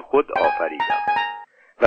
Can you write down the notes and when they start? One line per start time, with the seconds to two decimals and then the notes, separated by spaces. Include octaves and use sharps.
0.36 G5
0.44 G#5
0.80 A#5
0.90 G#5
1.08 G#5
1.16 A#5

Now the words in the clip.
خود آفریدم. و